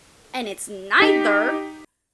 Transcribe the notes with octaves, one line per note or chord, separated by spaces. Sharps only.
D#4 G4 B6